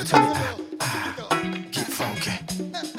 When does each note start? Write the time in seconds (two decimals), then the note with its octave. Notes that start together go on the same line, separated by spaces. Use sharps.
0.14 D4 G#4 A4
1.31 E4 F#4